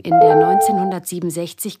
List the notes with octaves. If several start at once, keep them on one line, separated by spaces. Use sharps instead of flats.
F5
A4
G5